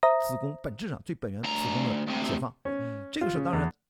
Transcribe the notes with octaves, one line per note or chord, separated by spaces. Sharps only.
C5 E5 A#5 D#6 A#6
D2 A#5
D2 C3
C#4
F4
C#3
E2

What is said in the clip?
子宫本质上最本源子宫的解放，嗯，这个事当然